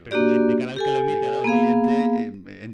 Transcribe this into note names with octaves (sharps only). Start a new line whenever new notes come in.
A#3 D4 F#4 G4 D5
G4 A4 G#5
A#3 B3 G#4 F5